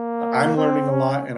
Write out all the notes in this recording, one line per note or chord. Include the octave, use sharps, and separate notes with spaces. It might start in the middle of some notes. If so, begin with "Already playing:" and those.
Already playing: A#3
C4
C#4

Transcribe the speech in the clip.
I'm learning a lot, and